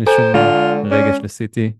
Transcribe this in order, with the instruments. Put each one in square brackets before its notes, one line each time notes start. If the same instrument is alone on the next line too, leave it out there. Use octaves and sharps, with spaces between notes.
[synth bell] A4 G#5 A#5 [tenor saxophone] C5
[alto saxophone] D3 [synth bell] G#3 [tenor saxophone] F4
[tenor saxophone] C#4 [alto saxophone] D5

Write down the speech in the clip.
לי שום רגש לסיטי,